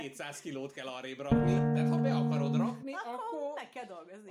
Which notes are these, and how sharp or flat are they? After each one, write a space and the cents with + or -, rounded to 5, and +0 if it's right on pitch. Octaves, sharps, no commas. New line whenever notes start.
D3 +10 A#3 -10